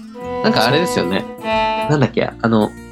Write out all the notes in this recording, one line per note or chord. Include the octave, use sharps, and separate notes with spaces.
B3
A3